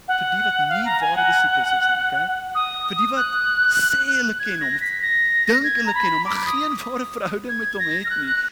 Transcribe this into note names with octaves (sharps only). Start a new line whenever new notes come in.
F#5
F5
A#5
G#5
F#5
D#6
F#6
G#6
A#6
B6
A#6
G#6
A#5
B5
D6
D#6
G#6
A#6
F6
F#6
F#6